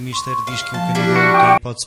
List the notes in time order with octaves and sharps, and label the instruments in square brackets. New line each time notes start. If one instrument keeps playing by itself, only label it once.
[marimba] C6 C#6
[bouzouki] F5
[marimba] F3 [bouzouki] A5
[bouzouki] G3 D4 E4
[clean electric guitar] F#4
[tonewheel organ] G5 D6